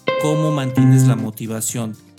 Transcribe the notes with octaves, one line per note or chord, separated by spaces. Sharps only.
C5
C3